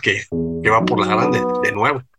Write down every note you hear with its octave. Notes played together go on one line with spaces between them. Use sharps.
E2
F#3 D#4
B3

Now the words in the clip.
que, que va por la grande de nuevo.